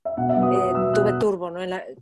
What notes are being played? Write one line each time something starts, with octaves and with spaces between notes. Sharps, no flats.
E5
B2 F#5
E5
F#3 B3
D#6
B2 D#6
F#3 B3 E6
B2 F#6